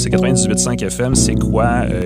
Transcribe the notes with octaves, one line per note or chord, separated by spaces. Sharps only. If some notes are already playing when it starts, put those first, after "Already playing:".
Already playing: B1 B2
F#3
B1 A2